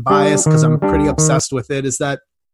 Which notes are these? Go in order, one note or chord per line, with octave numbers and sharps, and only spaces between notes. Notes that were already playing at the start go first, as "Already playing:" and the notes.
G3 D4 G4
D#3
G3 D4 G4
D#3